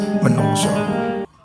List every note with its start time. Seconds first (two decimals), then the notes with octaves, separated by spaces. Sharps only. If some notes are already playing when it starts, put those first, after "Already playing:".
Already playing: G3 G#3 D4
0.14 G3
0.38 G3 D4
0.63 G#3 D4
0.76 G#3
0.88 G3 A#3